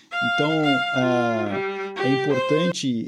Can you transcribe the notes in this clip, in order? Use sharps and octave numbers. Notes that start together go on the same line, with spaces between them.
F5
F5
F4
G3
G4
C5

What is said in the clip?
Então, uh, é importante